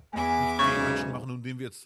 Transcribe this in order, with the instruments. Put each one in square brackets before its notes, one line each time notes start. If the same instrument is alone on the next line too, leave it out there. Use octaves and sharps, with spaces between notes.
[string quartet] E2 E5 D6 [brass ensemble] G#5
[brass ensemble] B1 G#2 [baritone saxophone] C#3 [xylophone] C#6